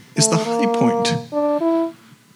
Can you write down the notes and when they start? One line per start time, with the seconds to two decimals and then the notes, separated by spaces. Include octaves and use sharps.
0.17 A3
0.46 A#3
1.33 D4
1.61 E4